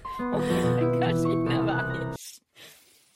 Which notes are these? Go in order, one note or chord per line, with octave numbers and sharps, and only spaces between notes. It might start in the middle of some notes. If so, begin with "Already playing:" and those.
C6
B3
D#1
F2
B2
E4
E3
C#6
C2
F#6
A#5